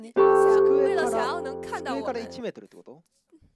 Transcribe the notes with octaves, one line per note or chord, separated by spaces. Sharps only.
F2 G4 A4 C#6